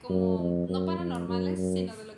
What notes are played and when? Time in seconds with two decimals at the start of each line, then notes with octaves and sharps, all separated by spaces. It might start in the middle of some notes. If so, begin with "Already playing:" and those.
0.10 F#2
0.39 F2
0.69 F#2
0.99 F2
1.28 F#2
1.57 F#2